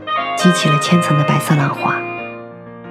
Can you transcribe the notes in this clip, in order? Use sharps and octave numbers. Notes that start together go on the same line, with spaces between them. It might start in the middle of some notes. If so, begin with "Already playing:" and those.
D#5
A#2 F3 G#3 C#5 F5
C5 D#5
C#5
C#3 F3 A#3 C5 D#5
C5 D#5
F3 G#3 C4 D#4
C#3 F#3 C4 D#4 F#4
F4
F4
D#3 G#3 D#4